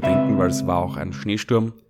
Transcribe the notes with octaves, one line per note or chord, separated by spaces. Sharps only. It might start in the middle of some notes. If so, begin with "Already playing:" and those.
C#2 C3 B4 E5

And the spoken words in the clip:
denken, weil es war auch ein Schneesturm.